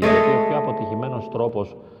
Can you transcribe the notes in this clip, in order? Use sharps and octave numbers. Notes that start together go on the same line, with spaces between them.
G#3 A3 C#5 D#5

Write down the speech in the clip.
Γιατί ο πιο αποτυχημένος τρόπος